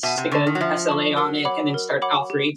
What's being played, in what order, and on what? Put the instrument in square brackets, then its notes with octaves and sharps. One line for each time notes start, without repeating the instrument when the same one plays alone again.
[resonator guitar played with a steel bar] B2 [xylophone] E5
[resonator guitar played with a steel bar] C3
[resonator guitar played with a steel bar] D3 [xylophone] A5 C#6
[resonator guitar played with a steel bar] D#3
F#3
[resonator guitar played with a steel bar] F3 [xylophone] E5
[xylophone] A5 C#6
[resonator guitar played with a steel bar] F#3 [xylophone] A#4
[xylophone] C#5 F#5 B5 D6
A#4
C#5 F#5 B5 D6
G4